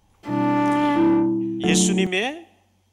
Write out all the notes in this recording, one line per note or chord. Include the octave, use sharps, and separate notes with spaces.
B2 G3 C4 D4 E4
B2 G3 C4 E4
F#3 A3 D4 F4 A4